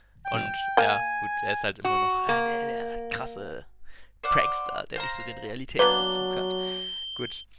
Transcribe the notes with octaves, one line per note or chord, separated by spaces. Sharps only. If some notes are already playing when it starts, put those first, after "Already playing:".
G5
A#3 G5 G#5
F#4
A#3
C5 D5 F5 F#5
C5 F5 A#5
F#3 A#3 B3 D4 B4 G7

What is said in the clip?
Und ja. ja. gut, er ist halt immer noch äh, der, der krasse Prankster, der nicht so den Realitätsbezug hat. Gut.